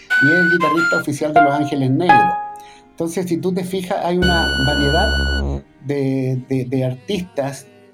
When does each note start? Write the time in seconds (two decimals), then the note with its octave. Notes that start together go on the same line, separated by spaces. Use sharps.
0.10 F#6
0.60 C6
0.77 F6
1.36 F5
2.09 G#5
4.22 C#2 F#6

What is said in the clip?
y es el guitarrista oficial de Los Ángeles Negros. Entonces, si tú te fijas, hay una variedad de, artistas,